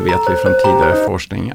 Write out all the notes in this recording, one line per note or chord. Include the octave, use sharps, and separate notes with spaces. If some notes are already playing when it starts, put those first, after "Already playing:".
Already playing: A4
A#5
C5
C5
G4 A#5
C5
D#4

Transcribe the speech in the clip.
vet vi från tidigare forskning